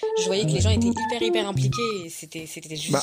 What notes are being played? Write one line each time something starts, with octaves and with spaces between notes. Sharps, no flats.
A4
D#3
F#2
A#3
A5
F4
C3
D#6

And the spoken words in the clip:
Je voyais Ah que les gens étaient hyper hyper impliqués et c'était c'était juste Bah,